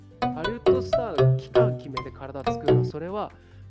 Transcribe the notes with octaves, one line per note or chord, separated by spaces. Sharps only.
B3
B4
F#2
E5
C3
B2
C6
A#3
B1